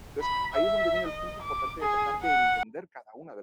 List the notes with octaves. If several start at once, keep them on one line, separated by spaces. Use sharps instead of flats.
B5
E5
D#5
D6
G#4
F#5